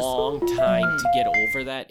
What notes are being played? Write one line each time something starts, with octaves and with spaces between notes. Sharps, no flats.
A4
F4
E5
F6
F5
C7